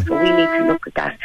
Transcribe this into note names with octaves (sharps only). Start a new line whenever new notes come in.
E4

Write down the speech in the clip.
go. So we need to look at that.